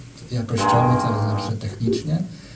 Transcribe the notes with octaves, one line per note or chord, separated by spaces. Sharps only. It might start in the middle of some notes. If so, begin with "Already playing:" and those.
G2 D#3 G#3 A#3